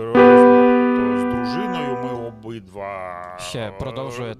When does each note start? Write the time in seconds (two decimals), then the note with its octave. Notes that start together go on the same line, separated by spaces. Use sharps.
0.15 B3 G4 B4